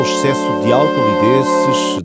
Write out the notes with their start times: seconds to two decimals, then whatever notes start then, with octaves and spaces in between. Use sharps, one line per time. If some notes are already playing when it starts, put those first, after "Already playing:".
Already playing: F#3 A3 D4 C5
0.64 C5
1.42 C5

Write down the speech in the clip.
excesso de álcool e desses